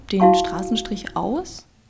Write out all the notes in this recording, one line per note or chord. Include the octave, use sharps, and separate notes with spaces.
E4 F#4 F5 A5 C#6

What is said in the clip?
den Straßenstrich aus?